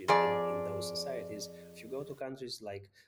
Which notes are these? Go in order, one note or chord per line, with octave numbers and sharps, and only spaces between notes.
F2 G#4 D5